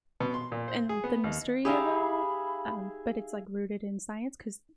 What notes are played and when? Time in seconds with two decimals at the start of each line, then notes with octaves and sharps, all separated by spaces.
0.20 B2
0.34 C6
0.52 A#2
0.68 C5
0.89 G#4
1.04 B3
1.24 D#2
1.65 D#4 G4 G#4 E5 F5 B5